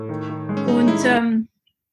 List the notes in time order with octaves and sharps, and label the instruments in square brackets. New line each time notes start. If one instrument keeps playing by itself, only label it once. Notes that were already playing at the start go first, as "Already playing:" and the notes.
Already playing: [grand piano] A2
D#3
D#3
G#3
[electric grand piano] C#4
[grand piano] G#3 [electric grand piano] D#4
[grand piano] G#3 [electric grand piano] E4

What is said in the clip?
Und ähm,